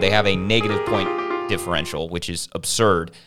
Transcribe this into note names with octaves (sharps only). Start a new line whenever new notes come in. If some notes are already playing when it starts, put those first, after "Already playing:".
Already playing: G#1 G#2 D#3 G#3 C4 G#4
G#4
G4 A#4
F4
G4
F4
G4
F4